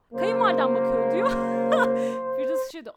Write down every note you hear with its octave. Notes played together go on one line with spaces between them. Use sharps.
C#3 F#3 A#3 C5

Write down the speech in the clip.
Kayınvaliden bakıyor diyor. Firdevs şey diyor.